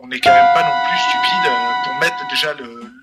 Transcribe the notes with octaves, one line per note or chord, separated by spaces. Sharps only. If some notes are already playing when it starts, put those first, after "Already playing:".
F5 F#5 B5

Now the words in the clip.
On n'est quand même pas non plus stupide pour mettre déjà le,